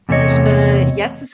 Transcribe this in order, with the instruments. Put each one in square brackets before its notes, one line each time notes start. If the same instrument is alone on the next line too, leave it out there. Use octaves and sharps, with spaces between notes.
[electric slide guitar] E2 C3 A3 A#3 C#5 D#5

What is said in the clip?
Und äh, jetzt ist